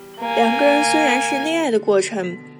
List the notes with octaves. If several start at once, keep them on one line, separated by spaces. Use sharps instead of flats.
A#3 G#5